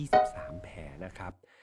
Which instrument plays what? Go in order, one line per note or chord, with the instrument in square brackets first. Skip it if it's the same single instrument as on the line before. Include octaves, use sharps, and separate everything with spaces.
[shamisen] D#5 F#5